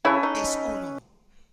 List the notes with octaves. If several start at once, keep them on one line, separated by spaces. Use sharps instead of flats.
C#3 C#4 E4 A4 B4 C#5
D#4